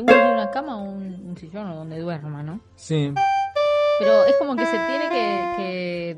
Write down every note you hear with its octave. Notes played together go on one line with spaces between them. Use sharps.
C5 C#5 F5
G5
D5
C#5
E4
F4